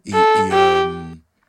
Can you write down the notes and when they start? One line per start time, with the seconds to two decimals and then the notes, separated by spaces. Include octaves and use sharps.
0.14 A4
0.51 G4